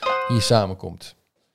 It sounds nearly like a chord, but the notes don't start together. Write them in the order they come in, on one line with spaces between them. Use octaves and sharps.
D#6 C5 F#5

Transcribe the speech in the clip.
Hier samenkomt.